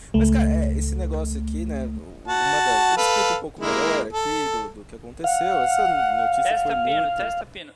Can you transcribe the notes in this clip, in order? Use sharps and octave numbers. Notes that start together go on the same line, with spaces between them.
C#2 A3
F#4 F#5 A5
A4 B4 F5
G#3 A#3 E4
A4
F5 F#5